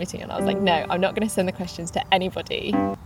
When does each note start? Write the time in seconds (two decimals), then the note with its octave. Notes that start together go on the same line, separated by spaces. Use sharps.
0.38 G3
2.73 G2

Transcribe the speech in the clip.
them to me?" And I was like, "No, I'm not going to send the questions to anybody.